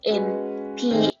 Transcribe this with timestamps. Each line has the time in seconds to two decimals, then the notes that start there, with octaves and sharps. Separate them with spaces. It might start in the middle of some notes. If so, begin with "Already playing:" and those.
0.08 G#3 C#4 F#4 B4
0.91 D#3 G#3 C4 D#4 G#4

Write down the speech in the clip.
m p